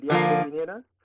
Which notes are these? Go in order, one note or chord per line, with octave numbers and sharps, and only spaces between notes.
D3 F3 A#3